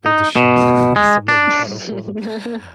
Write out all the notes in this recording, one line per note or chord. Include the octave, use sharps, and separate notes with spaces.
D#4
B2
G#3
D4